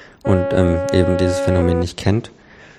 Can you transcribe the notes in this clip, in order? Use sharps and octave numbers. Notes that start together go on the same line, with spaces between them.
C#4
B3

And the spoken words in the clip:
und ähm, eben dieses Phänomen nicht kennt,